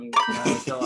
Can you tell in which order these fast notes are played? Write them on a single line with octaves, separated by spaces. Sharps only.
A#5 D6 B5 G6